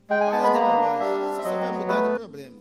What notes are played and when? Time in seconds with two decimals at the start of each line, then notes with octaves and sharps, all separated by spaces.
0.10 G#3 G5
0.21 G#5
0.32 B3 A5
0.44 B5
0.55 A#3 A#5
0.77 D4
1.00 G3 E5
1.21 C4
1.39 E5
1.44 F#3 D#5
1.67 B3
1.88 A3 B4